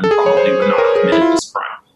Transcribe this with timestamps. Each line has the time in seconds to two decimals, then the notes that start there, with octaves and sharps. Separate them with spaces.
0.04 A4
0.11 G#4
0.26 C#5
0.37 C5
0.62 B4
0.78 A#4
0.95 G#4
1.12 E4
1.22 F4